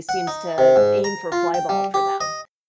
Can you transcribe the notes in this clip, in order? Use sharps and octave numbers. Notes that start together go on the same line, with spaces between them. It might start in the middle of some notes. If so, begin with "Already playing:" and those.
F#5
D#4
C3
G#2
A#5
F4
G5
G3
G4
D#5